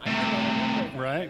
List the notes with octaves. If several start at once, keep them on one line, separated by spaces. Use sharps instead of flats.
A2 C3